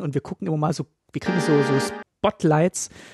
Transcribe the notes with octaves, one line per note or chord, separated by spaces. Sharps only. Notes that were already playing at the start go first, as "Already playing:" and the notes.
G#3 A#3 D4 G4